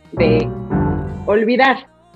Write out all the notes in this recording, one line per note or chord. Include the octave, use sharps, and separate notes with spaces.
B1 A#2 G3
G1 F2 D3 G3